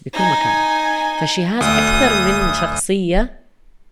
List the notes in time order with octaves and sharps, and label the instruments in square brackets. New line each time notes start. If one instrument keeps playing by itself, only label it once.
[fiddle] D#4 G#5
[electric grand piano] D2 [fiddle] D#6